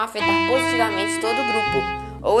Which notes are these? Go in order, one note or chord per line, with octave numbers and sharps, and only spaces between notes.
E4
E4
E4
G#4